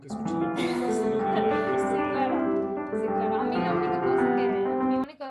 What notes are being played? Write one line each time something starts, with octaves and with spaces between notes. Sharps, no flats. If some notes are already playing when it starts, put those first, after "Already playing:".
D2
E3
F4
B3
B3
A3
A3
G2
A3
D4
C3
G3
D4
C4
E4
G3
G3
D4
A3
G2
A3
B3
F3
D3
F3
C3
B3
G3
G3
C4
C4